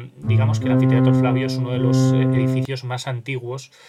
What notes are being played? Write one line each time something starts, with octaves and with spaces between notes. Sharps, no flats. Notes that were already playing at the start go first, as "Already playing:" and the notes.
A2
C3
C3